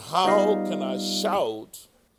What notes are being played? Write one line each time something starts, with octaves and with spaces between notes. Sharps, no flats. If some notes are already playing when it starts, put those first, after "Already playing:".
G3 B3 D#4 F4 D#5 F5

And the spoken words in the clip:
how can I shout